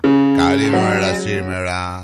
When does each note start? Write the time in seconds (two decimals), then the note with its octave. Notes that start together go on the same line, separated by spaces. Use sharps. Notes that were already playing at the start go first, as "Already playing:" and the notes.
0.04 C#3
0.73 F#3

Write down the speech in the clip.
Καλημέρα Ε, σήμερα.